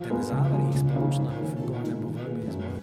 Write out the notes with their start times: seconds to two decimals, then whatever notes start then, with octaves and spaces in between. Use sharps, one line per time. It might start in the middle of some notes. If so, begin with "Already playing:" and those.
Already playing: F3
0.10 G#3 B3 F4 A#4
0.32 C#2
0.53 C#3 F3 G#3
0.74 C#2
0.96 C#3 F3 A#3 D#4
1.18 G#2
1.40 D#3 A#3 C#4
1.61 A#2
1.83 G#3 B3 D#4
2.04 D#3
2.25 A#3 F4 G#4 B4
2.47 F#2